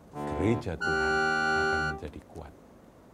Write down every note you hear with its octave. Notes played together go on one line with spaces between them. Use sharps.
D2 D3
D#2 G4 F6 F#6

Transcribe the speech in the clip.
gereja Tuhan akan menjadi kuat.